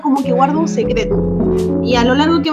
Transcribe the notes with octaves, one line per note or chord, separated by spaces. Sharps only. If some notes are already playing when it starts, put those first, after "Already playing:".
F3 C#5
G#3
D3 B4
F2 G#4
A3 F#4
C#4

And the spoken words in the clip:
como que guarda un secreto. Y a lo largo que